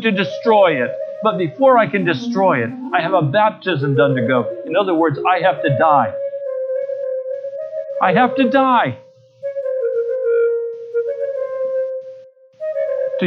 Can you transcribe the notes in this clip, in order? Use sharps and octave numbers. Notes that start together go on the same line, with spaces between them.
C#5
D#5
C#5
C5
D#5
C#5
D#5
D#5
G4
C#4
C4
A#3
C4
A#3
C4
C#4
F4
D#4
G4
G#4
A#4
C5
D#5
C#5
C#5
F4
C#4
F4
D#4
F4
G#4
C#5
D#5
C#5
D#5
C#5
C#5
C#5
C5
C5
C#5
C5
C#5
D#5
C#5
C#5
C5
A#4
C5
C#5
C5
A#4
A#4
C5
A#4
A#4
C#5
C#5
C5
D#5
C#5
C5
C#5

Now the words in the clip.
to destroy it. But before I can destroy it, I have a baptism to undergo. In other words, I have to die. I have to die. Do